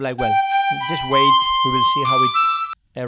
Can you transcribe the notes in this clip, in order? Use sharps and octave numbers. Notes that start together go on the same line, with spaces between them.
G5
G5
B5
C6
D6
E6